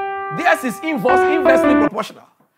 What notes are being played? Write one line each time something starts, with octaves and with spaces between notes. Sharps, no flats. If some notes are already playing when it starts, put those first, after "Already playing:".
Already playing: G4
F#4
E4
D4